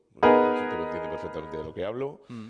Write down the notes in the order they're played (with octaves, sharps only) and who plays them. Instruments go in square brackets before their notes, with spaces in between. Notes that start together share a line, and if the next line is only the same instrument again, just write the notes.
[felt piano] B3 D#4 G#4 A#4 B4